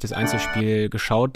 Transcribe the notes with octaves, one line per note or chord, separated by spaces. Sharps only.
G5
D2 D3 A3 D5 F#5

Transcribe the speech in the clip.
das Einzelspiel geschaut.